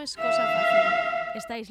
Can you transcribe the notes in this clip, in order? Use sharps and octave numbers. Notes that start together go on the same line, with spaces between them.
E5 F5